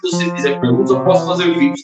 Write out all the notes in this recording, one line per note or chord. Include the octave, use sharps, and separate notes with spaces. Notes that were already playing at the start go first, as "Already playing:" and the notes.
F3
B2
C3
C3
F3
E3
F3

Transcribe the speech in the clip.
você fizer perguntas, eu posso fazer vídeos